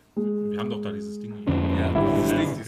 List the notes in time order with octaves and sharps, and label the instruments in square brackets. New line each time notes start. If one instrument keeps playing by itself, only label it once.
[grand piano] G#3
[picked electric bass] F2 D3 C#4
[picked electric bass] G#1 G2 D3 [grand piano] E4 G4